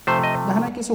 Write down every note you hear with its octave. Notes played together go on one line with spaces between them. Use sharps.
C3 F3 A3 C5
D#5